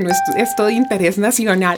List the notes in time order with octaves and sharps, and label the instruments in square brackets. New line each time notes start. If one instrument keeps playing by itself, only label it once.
[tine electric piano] G5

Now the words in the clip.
no es, es todo interés nacional.